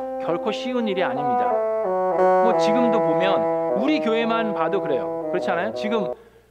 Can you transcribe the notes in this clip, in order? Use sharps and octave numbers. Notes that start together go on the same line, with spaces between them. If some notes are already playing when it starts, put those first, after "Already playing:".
Already playing: C4
B3
B3
A3
F#3
E3
F#3
E3
B2
C3
D#3
E3
D#3
B2
A2
B2